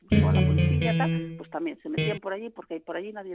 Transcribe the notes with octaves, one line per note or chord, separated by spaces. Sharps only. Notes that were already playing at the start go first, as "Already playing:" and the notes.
F2 D3 G#3
F#3
F3
E3
D#3